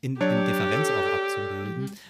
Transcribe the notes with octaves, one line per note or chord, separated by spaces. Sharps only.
F#3 D4 G4 C#5
A4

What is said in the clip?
in, in Differenz auch abzubilden mhm.